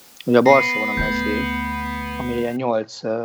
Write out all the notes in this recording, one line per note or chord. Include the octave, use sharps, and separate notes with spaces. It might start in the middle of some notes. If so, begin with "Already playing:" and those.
B3 A#6 C7
D2 A3 G6